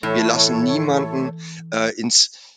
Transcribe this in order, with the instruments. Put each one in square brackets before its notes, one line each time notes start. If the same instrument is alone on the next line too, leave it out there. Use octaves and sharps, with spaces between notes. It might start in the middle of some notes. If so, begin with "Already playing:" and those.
[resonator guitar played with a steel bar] A2 [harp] E3 [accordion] A3 A4 C#5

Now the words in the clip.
Wir lassen niemanden äh, ins